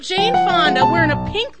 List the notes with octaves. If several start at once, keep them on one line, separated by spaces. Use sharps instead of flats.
F3 G5
F3 F#5
F3 F5
G#3 F#5
B2 A5
B1
B1